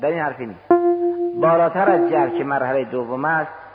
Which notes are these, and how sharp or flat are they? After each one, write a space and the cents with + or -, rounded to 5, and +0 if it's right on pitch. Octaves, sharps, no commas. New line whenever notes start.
F4 -5
F4 -25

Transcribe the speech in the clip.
در این حرفی نیست. بالاتر از جهر که مرحله دوم است